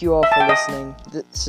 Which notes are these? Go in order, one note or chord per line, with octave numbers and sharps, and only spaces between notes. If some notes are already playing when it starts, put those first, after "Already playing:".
E5
A5
G5
D#5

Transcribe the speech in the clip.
you all for listening. This